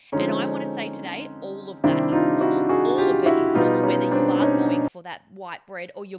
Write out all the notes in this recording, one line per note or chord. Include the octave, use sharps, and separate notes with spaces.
D3 F3 G#3 C4 C#4 D#4
C3 D#3 G3 C4 D4 E4
D#4 F4
E4 F#4
F#4 G#4
F4 G4
E4 F#4
B2 G3 B3 D#4 F4
C#4 D#4
C4 D4
C#4 D#4